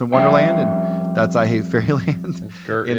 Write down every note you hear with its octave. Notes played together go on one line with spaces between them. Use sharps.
F2 G3 G#3 C#4 E5 G5